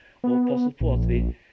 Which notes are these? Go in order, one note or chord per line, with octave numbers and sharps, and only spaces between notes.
B3
A#1